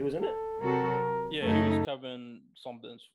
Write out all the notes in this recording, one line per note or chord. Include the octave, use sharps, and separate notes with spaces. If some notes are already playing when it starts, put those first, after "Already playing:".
A4
C3 F#3 C4 F#4 A4 A#4
F#2 C#3 A3 D#4 A4